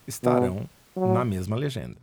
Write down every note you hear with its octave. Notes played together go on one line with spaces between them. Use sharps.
B2
F#3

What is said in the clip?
estarão na mesma legenda.